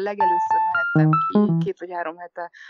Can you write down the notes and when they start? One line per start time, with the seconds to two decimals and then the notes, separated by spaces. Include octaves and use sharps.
0.20 A5
0.51 A5
0.75 F6
0.96 D#3
1.13 E6
1.35 G#3
1.49 E3